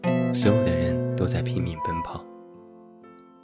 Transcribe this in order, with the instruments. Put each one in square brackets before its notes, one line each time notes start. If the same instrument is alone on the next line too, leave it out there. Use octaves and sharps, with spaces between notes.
[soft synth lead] B2 [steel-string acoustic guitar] F3 E5
[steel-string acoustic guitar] A3 C5
[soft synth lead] B5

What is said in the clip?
所有的人都在拼命奔跑。